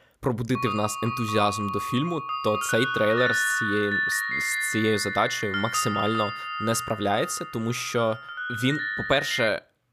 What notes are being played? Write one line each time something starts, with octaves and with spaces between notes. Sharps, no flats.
C#6
D#6
C#6
C#6
D#6
C#6
D#6
F6
F#6
A#6
A6
F#6
A6
F#6
A6
A#6
C7
A6
F6
D#6
D#6
D#6
F6
F6
F#6
A#6
A6
A#6
C7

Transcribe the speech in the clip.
пробудити в нас ентузіазм до фільму, то цей трейлер з цією, з цією задачею максимально не справляється, тому що він, по-перше,